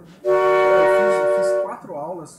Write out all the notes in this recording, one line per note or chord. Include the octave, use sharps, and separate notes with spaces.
F#4 A#4 D5